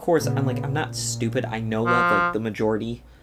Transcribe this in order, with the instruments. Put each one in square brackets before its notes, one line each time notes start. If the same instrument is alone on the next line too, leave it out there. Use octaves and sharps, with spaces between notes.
[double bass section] A#2 C#3 B3
A#2
[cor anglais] F3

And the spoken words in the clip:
course I'm like I'm not stupid. I know that like the majority